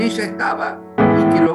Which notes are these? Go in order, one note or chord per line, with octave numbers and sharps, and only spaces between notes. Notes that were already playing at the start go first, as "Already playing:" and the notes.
Already playing: F#3 A3 E4
A2 E3 G#3 B3